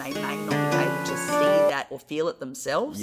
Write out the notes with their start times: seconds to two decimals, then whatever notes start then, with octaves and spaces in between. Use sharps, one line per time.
0.11 G#3 C#6
0.51 D3 D4
0.71 F3 C#4 B4
1.08 C#5
1.28 D4 D5
1.43 G3 A4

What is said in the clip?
they may not be able to see that or feel it themselves.